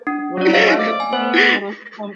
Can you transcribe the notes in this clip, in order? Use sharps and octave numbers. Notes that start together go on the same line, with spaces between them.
D4
F#3 C#4 D5
C5 D#5 F5
D5
G#5
B3 C5